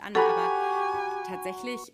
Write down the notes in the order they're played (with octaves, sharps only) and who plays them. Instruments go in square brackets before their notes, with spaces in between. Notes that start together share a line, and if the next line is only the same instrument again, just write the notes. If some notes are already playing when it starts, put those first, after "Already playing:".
[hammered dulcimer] F#4 A#5 B5 [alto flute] G4 [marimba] A4 [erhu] G#5